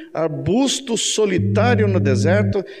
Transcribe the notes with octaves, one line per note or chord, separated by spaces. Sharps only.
G#2 G3